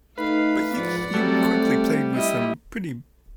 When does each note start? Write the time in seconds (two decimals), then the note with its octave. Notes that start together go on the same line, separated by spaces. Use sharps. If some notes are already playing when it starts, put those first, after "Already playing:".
0.18 A3 D#4 B4 F5
0.75 G#2 E3 F3 D5 F#5
1.14 F#3 G3 A3 C4 A4
1.55 G3
2.14 E4 D#5